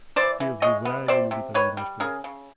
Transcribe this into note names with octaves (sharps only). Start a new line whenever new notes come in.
E3 C5 D5
E3
G#3 C#5 D#5
B3
C3 C5 D5
C3
D#3 B4 C#5
G3
C#3 G#4 A#4
C#3